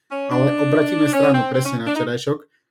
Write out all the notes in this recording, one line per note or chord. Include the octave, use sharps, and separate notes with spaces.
C#4
D4
C#4
C4
C4
C#4
D4
D#4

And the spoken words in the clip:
Ale obratíme stranu presne na včerajšok.